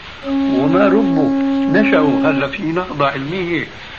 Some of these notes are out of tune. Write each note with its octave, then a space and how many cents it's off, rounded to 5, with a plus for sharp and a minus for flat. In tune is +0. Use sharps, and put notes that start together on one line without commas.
C#4 -20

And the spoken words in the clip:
وما ربوا. نشأوا هلا في نهضة علمية